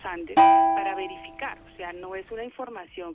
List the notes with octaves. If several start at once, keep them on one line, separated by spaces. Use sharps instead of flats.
E4 G5 B5